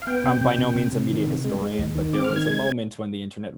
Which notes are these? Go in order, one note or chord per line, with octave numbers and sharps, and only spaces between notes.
F5
B3 G5
C3
C3
C3
C3
C3
D#3
C3
G#3
G#3
D#2
D#3
C4 D6
F6
D#3
G#6
G#3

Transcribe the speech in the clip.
I'm by no means a media historian, but there was a moment when the internet